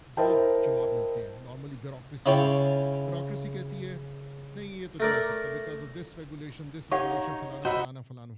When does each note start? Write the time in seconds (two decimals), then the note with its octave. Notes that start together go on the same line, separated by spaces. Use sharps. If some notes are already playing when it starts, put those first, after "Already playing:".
0.17 E4 A#4 C5 D#5 G5 A5
2.26 C#3 C#4 E4 F4 C#5 G5
5.00 A3 A#4 D5
6.92 D#4 G4 C#5 F5 F#5
7.65 D#4 F#4 C5 E5 B5